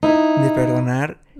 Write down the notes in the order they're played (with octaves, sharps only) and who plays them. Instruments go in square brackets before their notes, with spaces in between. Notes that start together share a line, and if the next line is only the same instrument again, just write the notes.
[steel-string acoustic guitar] D#4 E4